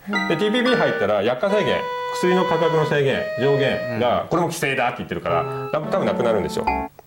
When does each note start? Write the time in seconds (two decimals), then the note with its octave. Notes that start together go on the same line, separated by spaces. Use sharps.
0.13 D#4 A#4 F5 G5 B6
0.66 G4 A#4 D6 F#6 A6
1.50 B4
3.13 D#5
5.30 C3 G#4 E6
5.83 F#3 A3
6.67 C2 A3 C#4 F#5 G#5 A5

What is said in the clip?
で TPP 入ったら薬価制限薬の価格の制限上限がこれも規制だって言ってるから多分なくなるんですよ。